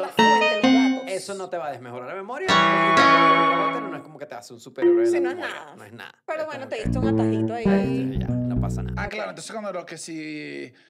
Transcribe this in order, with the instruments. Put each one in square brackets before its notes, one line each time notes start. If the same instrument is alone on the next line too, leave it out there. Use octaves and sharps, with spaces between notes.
[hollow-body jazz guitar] A3 [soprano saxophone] A#5
[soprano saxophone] D#5
[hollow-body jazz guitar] C4 [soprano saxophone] F#5
[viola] E3 C#6 [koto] G3 C#5 F#5
[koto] C#4 D#5
[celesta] F4
[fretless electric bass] A#1
A2
G3
C3
B1
B2
B1